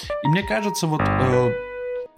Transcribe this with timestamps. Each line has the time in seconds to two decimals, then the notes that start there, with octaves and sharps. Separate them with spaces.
0.10 D5
0.25 A#5
0.99 G1
1.32 B4